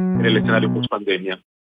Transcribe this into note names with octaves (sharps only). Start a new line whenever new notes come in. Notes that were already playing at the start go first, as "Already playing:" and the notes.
Already playing: F#3
B2
B2